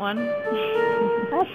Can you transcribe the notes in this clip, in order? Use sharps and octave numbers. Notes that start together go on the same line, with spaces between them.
D5
A4
A#4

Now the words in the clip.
one. That's